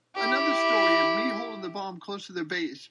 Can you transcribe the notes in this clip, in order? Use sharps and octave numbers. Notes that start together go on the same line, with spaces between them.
E4 G4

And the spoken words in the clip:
Another story of me holding the bomb close to their base.